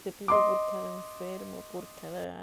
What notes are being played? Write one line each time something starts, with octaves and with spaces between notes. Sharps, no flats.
D#5 C6 D6